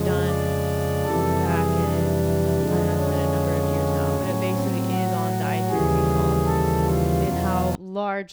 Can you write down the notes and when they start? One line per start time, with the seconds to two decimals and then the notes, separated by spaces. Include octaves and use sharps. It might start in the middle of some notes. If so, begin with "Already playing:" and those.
Already playing: F2 C#3 F3 G#3
0.29 D5
1.06 F2 C3 E3 G3 A4
1.45 G#4
1.83 D4
2.61 F2 D3 F3 G#3
2.99 C#4
4.15 A2 F#3
4.54 C4
4.92 F#4
5.69 D#2 C#3 E3 G3 G#4
6.47 A4
6.85 F4
7.24 E2 B2 F#3